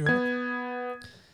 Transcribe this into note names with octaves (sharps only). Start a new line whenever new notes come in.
B3 G#6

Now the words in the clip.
i hvert fall.